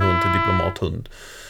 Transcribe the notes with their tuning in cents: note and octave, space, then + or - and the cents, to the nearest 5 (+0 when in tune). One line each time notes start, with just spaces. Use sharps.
E4 +25